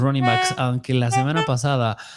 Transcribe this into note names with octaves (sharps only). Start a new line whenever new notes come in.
F#4
G4
A4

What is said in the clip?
running backs, aunque la semana pasada,